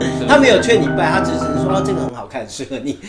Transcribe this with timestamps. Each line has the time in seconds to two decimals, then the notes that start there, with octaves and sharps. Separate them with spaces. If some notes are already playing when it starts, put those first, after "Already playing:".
Already playing: E2 C3 D#3
0.32 E2
0.59 G6
0.72 C3 D#3
0.86 F#6
1.13 E2 E6
1.41 E6
1.55 C3 D#3
1.69 D#6